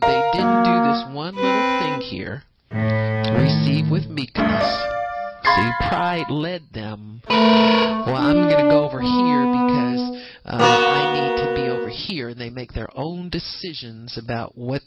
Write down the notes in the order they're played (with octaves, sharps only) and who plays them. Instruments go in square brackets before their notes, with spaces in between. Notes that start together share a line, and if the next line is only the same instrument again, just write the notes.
[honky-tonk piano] A#4 F5 A#5
[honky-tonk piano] F#3 [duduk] A#3
[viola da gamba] C4 B4
[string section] A2
[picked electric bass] D#3 A3
[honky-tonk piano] A1 D2 G2
D5 F5
F5 B5 C6 G#6 A6 C7
[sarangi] A3 [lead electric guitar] A#4 B4
[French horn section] D4
B3
[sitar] A#3 B3 F#4